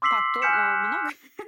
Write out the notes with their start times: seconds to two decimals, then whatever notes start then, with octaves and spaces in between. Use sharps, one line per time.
0.02 C6 D6 E6 B6 C7 F#7
0.42 G#5 F6 G6 B6 C#7 E7
0.53 F#6